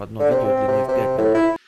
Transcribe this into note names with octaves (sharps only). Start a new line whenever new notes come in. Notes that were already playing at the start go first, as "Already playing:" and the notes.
D3
C3
C4
C3
C3
A2
E4